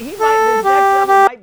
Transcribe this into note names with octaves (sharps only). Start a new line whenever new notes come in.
A4
G4
G4